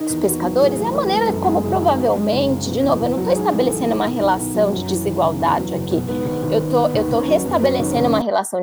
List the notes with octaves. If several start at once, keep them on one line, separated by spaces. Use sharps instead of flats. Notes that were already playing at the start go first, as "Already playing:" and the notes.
Already playing: D#3 D#4
E2
E2 F#4
F#3
A2 G#4
A1
A1 B4
G#3
F#2 A4
G#3 G#4
F#1 G#4
D#3 F#4
F#2
G#3
F#1
C#3
B2
E2
E2
F#3
G#2 G#4
A1
A1 A4
D#3
B2
B1
B1
F#3
F#2
E3
G#1
C#3
E2
F#3
F#1
B2
G#2 B3
G#1
G#1
D#3
D#3 B3
D#2
D#2 C#4
F#3
F#2 B3
F#3 C#4
G#1 D#4
C#3 C#4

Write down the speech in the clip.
com os pescadores? É a maneira como provavelmente, de novo, eu não estou estabelecendo uma relação de desigualdade aqui. Eu tô, eu tô restabelecendo uma relação